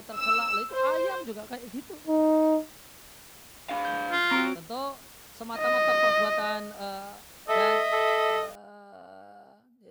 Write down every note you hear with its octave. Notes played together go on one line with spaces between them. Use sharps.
E6
C5
D#4
D4 F5
G6
F4
C4 F#4 A#5 D7
D#5
A4 D#5 E5
A4